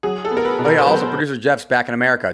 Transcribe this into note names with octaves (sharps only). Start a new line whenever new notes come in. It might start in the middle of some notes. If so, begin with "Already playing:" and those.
F#3 G#4
A4
B3
A#4
B4
B2
A#4
C5
F#3 B4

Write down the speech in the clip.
Oh yeah, also producer Jeff's back in America.